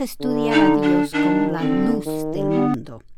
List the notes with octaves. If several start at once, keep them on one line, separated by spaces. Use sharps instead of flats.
D3
D#4
D4
D#3 D4
D3 C4
D#3
G3
B3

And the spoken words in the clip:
estudiar a Dios como la luz del mundo.